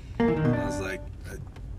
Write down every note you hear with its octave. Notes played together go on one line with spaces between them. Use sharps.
A#3
E3
D#3
B2
D4